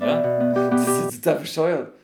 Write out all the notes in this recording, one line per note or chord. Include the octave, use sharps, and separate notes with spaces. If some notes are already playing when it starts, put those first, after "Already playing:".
Already playing: B3 D5 E5
B2
B2
B3
B3 G4
B3 G4
B3 G4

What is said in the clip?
Ja? Das ist total bescheuert.